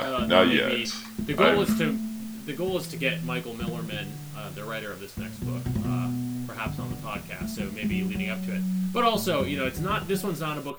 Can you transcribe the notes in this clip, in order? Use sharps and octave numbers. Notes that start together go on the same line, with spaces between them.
A3
A3
A3
B3
B3
A3
E3
F#3
E3
D3
A2
B2
B2
A2
B2
D3
B2
D3
E3
A3
F#3
A3
A3
F#3
F#3
A2
F#2
E3
D3
D3
E3
F#3